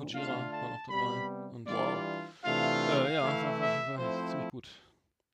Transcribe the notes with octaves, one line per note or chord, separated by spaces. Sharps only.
D3 A3 D4 F4 F5
A5
C3 G3 B3 B5
E3 G3 D4 F4 D5
C3 E3 A3 D4 F4 F5
F5
E3 A3 E4
E5
F3 A3 C4 E4 C5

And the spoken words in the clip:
Gojira war noch dabei. Und Wow. äh, ja, war, war auf jeden Fall ziemlich gut.